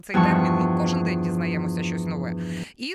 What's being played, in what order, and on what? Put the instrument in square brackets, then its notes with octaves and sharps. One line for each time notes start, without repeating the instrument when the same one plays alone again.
[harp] E2 G2 F3 A5 C#6